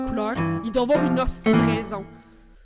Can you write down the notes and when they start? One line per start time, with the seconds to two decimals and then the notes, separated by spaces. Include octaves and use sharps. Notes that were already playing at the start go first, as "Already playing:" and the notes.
Already playing: C4
0.35 G2 E3
0.95 C2 C3 F3
1.46 A3
1.53 G2 E3 A#3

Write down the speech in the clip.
couleur, il doit avoir une hostie de raison.